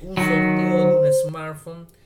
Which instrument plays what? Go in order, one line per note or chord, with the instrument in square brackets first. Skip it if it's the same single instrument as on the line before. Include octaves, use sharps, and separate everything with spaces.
[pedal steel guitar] D#3 F#3
[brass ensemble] C5